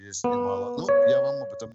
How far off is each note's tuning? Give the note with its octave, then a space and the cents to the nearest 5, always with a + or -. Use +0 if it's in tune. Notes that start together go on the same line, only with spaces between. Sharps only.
B3 -25
C#5 +10